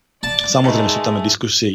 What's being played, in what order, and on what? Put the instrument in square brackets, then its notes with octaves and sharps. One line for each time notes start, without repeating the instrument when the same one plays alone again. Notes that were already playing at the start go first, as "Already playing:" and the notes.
[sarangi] D5 [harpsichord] A5
[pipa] D#3 A3 B4 [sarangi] G#3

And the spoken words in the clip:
samozrejme sú tam diskusie